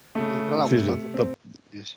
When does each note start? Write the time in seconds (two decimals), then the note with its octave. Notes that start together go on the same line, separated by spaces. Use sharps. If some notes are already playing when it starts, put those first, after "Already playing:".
0.15 C#3 A3
0.65 C3
1.14 C4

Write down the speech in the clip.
Siempre la sí, top,